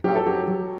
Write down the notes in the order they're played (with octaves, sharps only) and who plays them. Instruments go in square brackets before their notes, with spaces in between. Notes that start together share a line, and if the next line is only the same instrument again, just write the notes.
[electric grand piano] F#3 [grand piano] G4
[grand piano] A4
[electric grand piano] F#3 [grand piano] G4
[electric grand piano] F#3